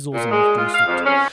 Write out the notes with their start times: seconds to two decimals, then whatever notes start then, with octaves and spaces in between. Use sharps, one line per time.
0.14 A#2
0.31 G#3
0.58 F4
0.74 F5
0.87 F2
1.05 C#4